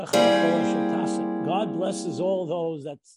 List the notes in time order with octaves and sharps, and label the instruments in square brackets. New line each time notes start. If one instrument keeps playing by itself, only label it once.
[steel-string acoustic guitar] G3 A#3 C4 E4 G#4